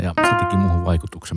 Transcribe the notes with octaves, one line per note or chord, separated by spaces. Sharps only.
D#4
F4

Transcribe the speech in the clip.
Ja se teki muuhun vaikutuksen.